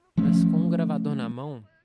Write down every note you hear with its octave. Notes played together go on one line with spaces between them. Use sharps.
F3 A3 C#4